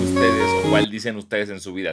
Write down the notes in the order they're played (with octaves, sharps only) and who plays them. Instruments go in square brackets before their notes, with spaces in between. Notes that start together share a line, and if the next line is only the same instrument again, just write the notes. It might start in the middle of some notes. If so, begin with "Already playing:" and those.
Already playing: [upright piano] F#2 F#3
[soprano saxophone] C#5
A#4
[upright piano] D#3 [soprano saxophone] G#4